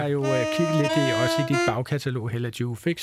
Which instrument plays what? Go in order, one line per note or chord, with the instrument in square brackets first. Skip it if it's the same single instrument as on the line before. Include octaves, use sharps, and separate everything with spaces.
[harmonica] D#4
D#4
E4
F4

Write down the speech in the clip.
har jo uh, kigget lidt i, også i dit bagkatalog, Hella Juf, ikke?